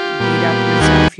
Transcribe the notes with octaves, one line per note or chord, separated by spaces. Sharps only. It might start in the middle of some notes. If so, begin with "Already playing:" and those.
Already playing: F4 G4
A#2 G3 B3
D#2 D#3 G3 B3 F#4 G#4